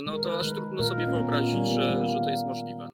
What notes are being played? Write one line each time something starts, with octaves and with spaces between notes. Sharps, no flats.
D#3 G#3
A#4
B4
D#3 G#3
A#2 A#3 A#4
D#4
C#4
A#2 A#3 B3
C#4
D#3 G3 A#3
B3
D#3 G3 A#3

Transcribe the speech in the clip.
no to aż trudno sobie wyobrazić, że, że to jest możliwe,